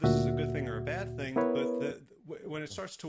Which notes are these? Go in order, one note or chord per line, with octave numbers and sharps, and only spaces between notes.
D2 A#2 F#4 E5
B3 E4 A#4 B4 C#5